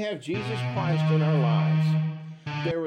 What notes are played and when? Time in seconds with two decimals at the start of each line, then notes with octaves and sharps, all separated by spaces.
0.34 B2
0.76 D#3
2.47 D3